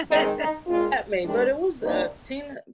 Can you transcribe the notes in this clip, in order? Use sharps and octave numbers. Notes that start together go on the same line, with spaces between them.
D#3 G#3 C4 D#4
D#4
A#2 G#3 C4 F4
C3 D#3 G#3 D4 G4
C3 D#3 G3 A#3 D4 D#4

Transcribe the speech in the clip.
At me, but it was uh Tina,